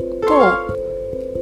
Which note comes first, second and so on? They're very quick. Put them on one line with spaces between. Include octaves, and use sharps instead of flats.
A4 C6 C#5 C#6 F5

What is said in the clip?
と